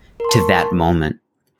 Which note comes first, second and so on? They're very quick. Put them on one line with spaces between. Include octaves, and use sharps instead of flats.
A#4 C6 A5 C#6